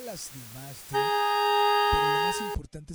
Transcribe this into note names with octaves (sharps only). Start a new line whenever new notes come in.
G#4 A#5 G6